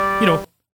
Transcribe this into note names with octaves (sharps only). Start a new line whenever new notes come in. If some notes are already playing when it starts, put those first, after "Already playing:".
Already playing: G3 D5